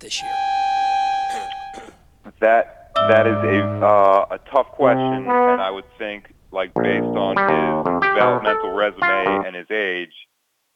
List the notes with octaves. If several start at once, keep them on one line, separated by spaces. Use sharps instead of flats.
G5 G#5
G#2 D5 E5 E6 G7
C3
B3
A#1
G3
D#2
F2
G4
B2
A4
F4
G2